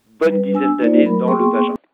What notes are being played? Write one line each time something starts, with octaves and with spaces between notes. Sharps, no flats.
G3 B4
D4 G#5 E6
A#3 D#4 F4 C5 D5
F#3 A3 A#4 B5
A#3 B3 G#4 G5 C6 C#6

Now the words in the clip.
bonne dizaine d'années dans le vagin.